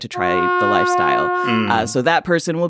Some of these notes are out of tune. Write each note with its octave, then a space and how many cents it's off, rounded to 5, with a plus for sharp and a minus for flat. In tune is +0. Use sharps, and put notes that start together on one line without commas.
F4 +45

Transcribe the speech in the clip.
to try the lifestyle. Uh, mm. Uh, so that person will